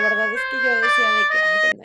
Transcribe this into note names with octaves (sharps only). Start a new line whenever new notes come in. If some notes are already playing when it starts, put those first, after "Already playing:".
Already playing: C#5
C5
D5
D#5